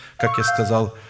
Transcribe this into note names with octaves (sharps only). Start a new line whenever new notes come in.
F5
C#6
E6
G6
F5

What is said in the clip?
как я сказал,